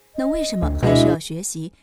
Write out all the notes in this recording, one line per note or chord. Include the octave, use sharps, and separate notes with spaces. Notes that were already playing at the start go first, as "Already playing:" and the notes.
D#5
D2
B2 G#3 D4 E4 G#4